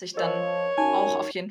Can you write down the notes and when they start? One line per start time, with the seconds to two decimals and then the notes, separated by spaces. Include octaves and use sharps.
0.17 F3 A#4 C#5 D#5
0.78 F#2 D#4 G#5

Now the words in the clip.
ich dann auch auf jeden